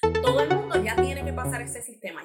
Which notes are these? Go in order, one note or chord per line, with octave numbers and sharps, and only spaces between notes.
E2 A4 A5
A4 A5
C#3 B4 B5
A4 A5
C#3 F#4 F#5
E2 F#4 F#5
E2 F#4 F#5
E2
C#3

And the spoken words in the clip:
todo el mundo ya tiene que pasar ese sistema.